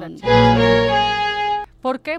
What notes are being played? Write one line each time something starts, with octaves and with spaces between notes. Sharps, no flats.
A#1 A#2 F#3 A#3 G#4 B4
A#4 C#5
G#4